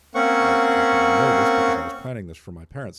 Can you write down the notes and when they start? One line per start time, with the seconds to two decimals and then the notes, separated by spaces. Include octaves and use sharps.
0.15 A#3 C4 C#4 F#5 C#6